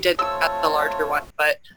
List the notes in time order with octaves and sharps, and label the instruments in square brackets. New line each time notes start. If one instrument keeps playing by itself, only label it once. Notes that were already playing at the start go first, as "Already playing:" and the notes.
[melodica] A3 C4 F4 [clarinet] C#5 [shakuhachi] A5 [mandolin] E6